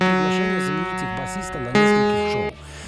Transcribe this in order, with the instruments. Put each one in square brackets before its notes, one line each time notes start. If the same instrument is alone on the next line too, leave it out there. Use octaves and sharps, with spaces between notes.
[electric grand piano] F#3
G#3